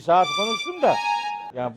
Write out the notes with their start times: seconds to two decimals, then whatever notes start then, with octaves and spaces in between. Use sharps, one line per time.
0.20 D6
0.81 G#5 A#5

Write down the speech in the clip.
saat konuştum da. Ya